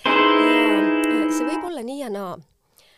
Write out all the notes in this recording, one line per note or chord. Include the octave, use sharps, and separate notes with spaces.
D#4 E4 G#4 B4 C5